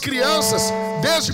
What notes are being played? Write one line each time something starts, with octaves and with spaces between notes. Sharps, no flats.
G3 A3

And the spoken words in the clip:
crianças, desde